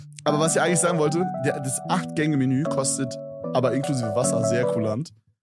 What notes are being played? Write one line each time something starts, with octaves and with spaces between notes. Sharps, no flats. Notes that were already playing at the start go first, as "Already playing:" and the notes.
Already playing: D3
D3 G3 A#3 C#4 E5 G5
D5 F#5
B4 D5
A#4 C#5
D3 F#3 B3 G5
F#5
E5
D5 F#5
E3 B3
D3 A#3 C#4 C#5 E5
E3 B3 B4 D5
C#5 E5
D5 F#5
D5 F#5
D3 F#3 A#3 C#4 C#5 E5
C#5 E5
B4 D5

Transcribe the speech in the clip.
Aber was ich eigentlich sagen wollte, der, das Acht-Gänge-Menü kostet, aber inklusive Wasser, sehr kulant,